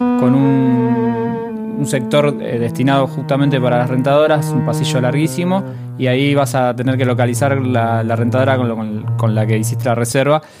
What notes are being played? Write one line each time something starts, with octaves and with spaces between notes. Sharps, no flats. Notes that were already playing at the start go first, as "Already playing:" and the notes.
Already playing: B3
A#3
A3
E3
D#3
D#3
C3
B2
A#2
A2
A#2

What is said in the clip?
con un, un sector eh, destinado justamente para las rentadoras, un pasillo larguísimo, y ahí vas a tener que localizar la, rentadora con, con, la que hiciste la reserva,